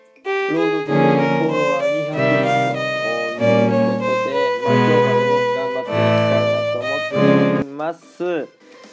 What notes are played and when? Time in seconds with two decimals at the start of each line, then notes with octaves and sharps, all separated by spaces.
0.26 G4
0.58 G#4
0.88 D3 F3 A#3 C#4 G#4
1.20 A#4
1.51 C5
1.82 D5
2.14 C3 D#3 G3 E5
2.46 F5
2.76 D#5
3.38 A#2 G3 A#3 C#4 D5
3.69 C#5
4.01 C5
4.32 B4
4.64 B2 G#3 B3 B4
5.89 A2 E3 A3 D5
6.83 D#5
7.13 C#3 F3 G#3 C4 D5